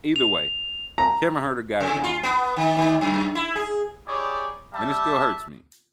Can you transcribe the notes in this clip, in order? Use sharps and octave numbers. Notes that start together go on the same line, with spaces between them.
F7
A#5
C3
F4
B3
D#3
D#3
F#2
E4
G#4
D#4 E4 G4 G#4 C#5 D5
G3 E5 A5